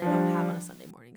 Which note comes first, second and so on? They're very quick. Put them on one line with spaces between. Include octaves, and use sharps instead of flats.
F3 D4 G3